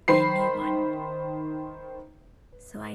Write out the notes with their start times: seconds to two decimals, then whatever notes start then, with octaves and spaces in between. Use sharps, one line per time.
0.08 D#3 C5 B5 C7